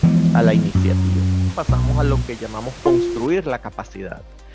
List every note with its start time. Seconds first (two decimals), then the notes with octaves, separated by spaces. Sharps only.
0.03 E3 F3 G#3 B3
0.75 F#2
1.69 B1
2.86 F4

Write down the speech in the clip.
a la iniciativa. Pasamos a lo que llamamos construir la capacidad,